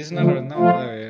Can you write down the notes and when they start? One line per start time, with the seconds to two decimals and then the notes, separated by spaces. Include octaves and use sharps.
0.14 D3 F3 A3
0.56 F3 A3 F4